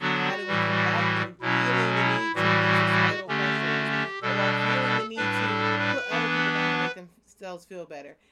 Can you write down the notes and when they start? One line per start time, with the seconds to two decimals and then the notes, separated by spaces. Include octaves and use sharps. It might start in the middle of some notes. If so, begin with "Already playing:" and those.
Already playing: D3 F#3 B3 D4 F#4
0.47 A2 E3 G3
1.41 B2 F#3 C#4 E4
1.72 F#4
2.03 E4
2.34 A2 E3 G3 F#4
3.28 D3 A3 C#4 G4
3.59 F#4
3.91 G4
4.22 B2 G3 D4 A4
5.16 A2 G3 D4 B4
5.47 A4
5.79 B4
6.10 E3 B3 D4